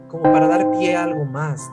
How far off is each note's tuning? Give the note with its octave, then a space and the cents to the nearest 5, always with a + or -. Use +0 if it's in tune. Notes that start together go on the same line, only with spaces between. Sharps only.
D#4 +0 C5 -30 G5 +0